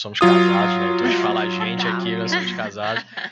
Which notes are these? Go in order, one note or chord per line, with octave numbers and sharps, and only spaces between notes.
F#3 F4 D#6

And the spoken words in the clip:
somos casados, né? Então a gente fala a gente aqui, nós somos casados.